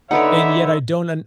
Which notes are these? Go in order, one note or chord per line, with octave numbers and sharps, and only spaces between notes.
D3 D#4 B4 C#5 D5 E5 F#5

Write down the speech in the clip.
and yet I don't.